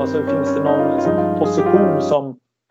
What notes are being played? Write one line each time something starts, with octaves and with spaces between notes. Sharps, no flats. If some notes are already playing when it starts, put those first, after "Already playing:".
Already playing: G2 D#3 G3 C4
C#4
C#4
D#4
F4
F4
G2 F3 G#3 D#4
F4
G#4
G4
F4
D#4
C#4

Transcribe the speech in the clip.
Alltså finns det någon position som,